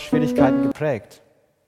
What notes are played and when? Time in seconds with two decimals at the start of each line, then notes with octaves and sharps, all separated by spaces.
0.12 B3
0.38 C#4